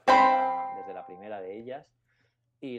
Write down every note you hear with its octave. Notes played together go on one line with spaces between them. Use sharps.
C4 C5 B5